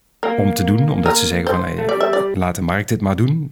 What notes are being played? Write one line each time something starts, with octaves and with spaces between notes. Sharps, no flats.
A#3 A#4
A#4
C5
A3
G3 D5
E5
D5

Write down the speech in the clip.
om te doen, omdat ze zeggen van hey, laat de markt dit maar doen.